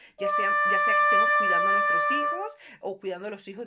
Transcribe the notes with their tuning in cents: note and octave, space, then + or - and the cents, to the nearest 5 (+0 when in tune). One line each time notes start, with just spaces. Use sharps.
D5 +10